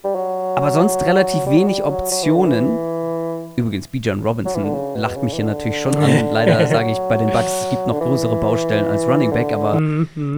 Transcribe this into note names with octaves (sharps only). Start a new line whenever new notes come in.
G3
F#3
G3
F#3
G3
F#3
F#3
E3
D3
E3
F#3
E3
D3
C#3
B2
C#3
E3
D3
F#3
D3
E3
D3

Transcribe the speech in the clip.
Aber sonst relativ wenig Optionen. Übrigens, Bijan Robinson lacht mich hier natürlich schon an. Leider sage ich bei den Bucks, es gibt noch größere Baustellen als Running Back, aber Mhm.